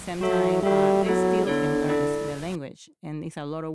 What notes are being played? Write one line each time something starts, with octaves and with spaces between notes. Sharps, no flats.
F#3 F#4 A4 E5
G3 F#4 A4 E5
F#3 B3 E4 A4 C#5
D3 B3 E4 A4 C#5
E4 A4 D5